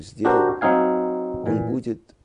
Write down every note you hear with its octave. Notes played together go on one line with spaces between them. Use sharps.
D4 F#4 G4 A#4 C5
F#3 C4 D#4 F5 G#5
A#2 E3